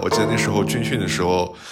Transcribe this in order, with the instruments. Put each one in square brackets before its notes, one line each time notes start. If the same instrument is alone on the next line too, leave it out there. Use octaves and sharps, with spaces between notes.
[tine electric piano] D#2 A2 [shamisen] A3 F4 A#4